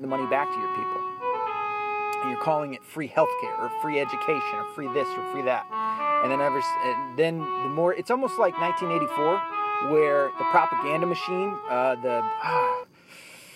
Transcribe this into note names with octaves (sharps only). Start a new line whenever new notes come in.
E4
F#4
B4
A4
G#4
B4
A4
A4
G#4
F#4
A3
D4
E4
F#4
F#4
E4
D4
E4
G#4
F#4
E4
E4
F#4
G#4
A4
A4
B4